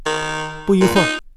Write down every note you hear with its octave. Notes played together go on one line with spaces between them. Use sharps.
D#3
A#2
D#4